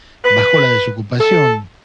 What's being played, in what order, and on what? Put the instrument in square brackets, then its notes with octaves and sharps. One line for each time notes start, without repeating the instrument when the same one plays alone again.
[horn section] B4
A4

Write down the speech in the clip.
bajó la desocupación,